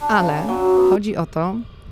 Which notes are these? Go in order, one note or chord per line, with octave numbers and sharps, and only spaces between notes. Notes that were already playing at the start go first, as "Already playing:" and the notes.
Already playing: D4
C#3
F#3
B3